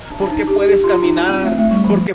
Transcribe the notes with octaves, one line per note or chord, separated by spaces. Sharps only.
D4
D4
D#4
G4
G4
F4
D#4
D4
C4
A3
A3
G3
F3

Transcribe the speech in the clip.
porque puedes caminar, porque